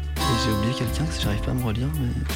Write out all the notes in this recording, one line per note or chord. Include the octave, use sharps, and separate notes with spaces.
C4 E4 C5 C#5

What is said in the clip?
et j'ai oublié quelqu'un que j'arrive pas à me relire, mais...